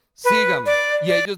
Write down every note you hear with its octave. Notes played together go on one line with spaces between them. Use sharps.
B4
D5
D5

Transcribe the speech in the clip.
sígame. Y ellos